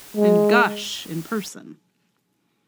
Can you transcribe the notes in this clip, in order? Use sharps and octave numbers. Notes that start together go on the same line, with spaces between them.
G#3